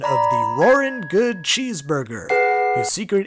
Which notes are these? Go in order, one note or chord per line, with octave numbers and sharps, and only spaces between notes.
D5 A#5 B5
G#6
G#4 B4 F#5 C7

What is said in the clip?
of the Roarin' Good Cheeseburger, whose secret